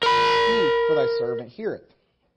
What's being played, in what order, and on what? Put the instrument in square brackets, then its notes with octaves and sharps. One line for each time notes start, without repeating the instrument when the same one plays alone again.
[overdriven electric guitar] A#4 B5